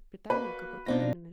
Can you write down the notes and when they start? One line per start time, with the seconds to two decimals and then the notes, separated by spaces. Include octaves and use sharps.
0.30 A#3 F#4 B4
0.86 B2 C4 D4 D#4 F4 A#6